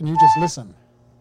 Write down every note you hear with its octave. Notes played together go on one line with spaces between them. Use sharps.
A5